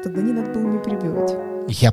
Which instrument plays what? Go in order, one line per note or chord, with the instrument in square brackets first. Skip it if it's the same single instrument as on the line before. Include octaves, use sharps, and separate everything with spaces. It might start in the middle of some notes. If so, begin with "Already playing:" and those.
Already playing: [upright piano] F#4
D#3
B3
G#3
F#4
[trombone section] F#3 [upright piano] G#3
[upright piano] F#4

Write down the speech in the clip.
тогда не надо было меня перебивать. Я